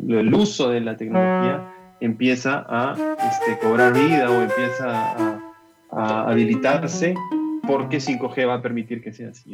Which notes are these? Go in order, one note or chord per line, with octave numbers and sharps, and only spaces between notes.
F#3
D#4
G5
A#4
A4
F#4
A4
F#5
F#4
C5
A5
E4
C5
G#4
C4
E3
F#3
B5
D#4
A#3
C3
F#5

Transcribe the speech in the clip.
el uso de la tecnología empieza a este, cobrar vida o empieza a, habilitarse porque 5G va a permitir que sea así.